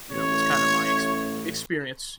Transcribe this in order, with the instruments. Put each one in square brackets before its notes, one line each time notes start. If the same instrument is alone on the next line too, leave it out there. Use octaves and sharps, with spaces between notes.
[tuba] A1 [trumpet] C#5